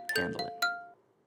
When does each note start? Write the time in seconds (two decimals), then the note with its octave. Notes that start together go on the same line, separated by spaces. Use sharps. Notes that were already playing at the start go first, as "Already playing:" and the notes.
Already playing: F5
0.09 A6
0.15 A4 G6
0.39 F5
0.62 F5 F6